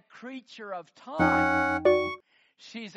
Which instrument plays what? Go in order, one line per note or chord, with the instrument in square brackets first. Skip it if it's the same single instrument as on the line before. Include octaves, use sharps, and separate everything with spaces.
[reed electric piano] F2 D#4 G5 [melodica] C#4 F#5
[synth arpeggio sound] F#4 D5 [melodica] C#6